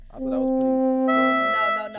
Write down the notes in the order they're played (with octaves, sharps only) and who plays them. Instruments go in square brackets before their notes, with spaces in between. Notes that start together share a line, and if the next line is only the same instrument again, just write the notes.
[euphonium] C4
[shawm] E5